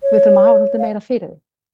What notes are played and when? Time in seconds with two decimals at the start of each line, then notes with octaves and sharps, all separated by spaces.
0.03 C#5
0.79 F5